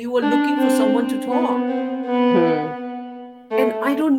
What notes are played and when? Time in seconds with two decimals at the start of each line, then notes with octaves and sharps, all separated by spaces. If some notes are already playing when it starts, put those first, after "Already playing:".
0.23 D4
0.59 C4
1.32 B3
1.68 C4
2.05 B3
3.51 A3